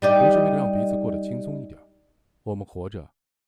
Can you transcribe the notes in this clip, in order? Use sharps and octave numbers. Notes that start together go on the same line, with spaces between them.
G3 D#4 D5